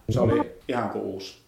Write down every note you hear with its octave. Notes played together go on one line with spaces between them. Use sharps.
A2
B2
F#3
A2
D4